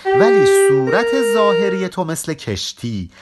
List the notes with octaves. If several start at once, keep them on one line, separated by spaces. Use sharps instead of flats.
G4
A#4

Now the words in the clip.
ولی صورت ظاهری تو مثل کشتی.